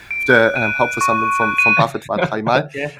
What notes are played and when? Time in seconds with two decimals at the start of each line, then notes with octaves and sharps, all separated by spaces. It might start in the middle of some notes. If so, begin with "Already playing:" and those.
0.11 D7
0.30 F#6
0.56 D#7
1.01 C#6
1.42 F#6
1.58 D#7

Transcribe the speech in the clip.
auf der ähm, Hauptversammlung vom, vom Buffett war dreimal okay.